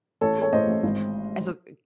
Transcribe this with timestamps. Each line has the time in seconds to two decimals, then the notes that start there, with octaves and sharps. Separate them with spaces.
0.21 A1 A4 C#5
0.38 G#3 A4 C#5
0.53 A2 C5 D#5
0.67 A1
0.83 G#1